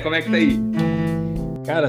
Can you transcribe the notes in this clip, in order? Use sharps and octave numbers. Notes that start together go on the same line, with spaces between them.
A3
E3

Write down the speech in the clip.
como é que tá aí? Cara,